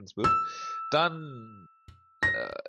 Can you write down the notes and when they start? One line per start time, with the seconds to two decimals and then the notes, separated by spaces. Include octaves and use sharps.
0.24 E6
2.23 A#6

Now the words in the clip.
ins Bild. Dann, äh,